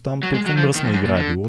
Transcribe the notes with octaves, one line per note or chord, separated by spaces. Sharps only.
F#3
G#3
F#3
F3
D#3
F2
F#2
A#2
D3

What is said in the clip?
Там толкова мръсна игра е било,